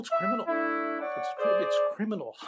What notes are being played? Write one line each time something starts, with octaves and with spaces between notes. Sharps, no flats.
E5
A3 D4 E4
C#5 D5 F#5
G#4 C5 D5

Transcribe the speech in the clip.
It's criminal. It's it's criminal.